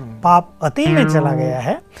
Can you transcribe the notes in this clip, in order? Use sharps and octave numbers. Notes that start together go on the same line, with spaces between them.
D#3